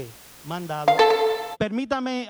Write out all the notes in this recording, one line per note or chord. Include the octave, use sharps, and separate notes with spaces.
F5
A4
A4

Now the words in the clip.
he mandado. Permítame,